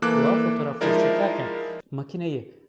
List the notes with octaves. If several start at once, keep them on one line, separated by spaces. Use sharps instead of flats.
E3 A#3 A4 D6 F#6
F3 G#3 D#4 E4 A#4 D5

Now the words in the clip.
Doğa fotoğrafları çekerken makineyi